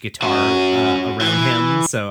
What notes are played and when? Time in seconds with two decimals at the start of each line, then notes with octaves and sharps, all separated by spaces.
0.22 C#4 F#4
1.21 E3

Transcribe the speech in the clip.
guitar uh, around him, so